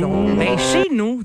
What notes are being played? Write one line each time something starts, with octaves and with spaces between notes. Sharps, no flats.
F2
F#2
G2
B2
C3